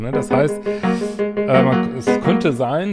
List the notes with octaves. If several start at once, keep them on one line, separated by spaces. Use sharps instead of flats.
G#3 B3
G#3 B3
G#3
G#3
F#3 A#3
G#3
G#3
G#3
F#3 A#3
F#3 A#3
G#3 B3
F#3 A#3